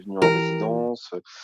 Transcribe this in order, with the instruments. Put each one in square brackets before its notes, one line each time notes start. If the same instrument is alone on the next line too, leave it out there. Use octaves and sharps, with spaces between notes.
[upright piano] E3 G4 [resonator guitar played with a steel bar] A#4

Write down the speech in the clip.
venu en résidence, euh,